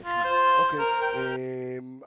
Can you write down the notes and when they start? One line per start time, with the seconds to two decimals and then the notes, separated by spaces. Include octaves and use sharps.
0.04 F4
0.25 C5
0.79 A#4
1.02 G5